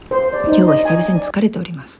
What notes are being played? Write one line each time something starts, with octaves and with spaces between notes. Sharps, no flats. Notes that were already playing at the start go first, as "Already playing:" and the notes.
C5
D5
D#4
D#5
G#5
D5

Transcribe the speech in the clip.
今日は久々に疲れております。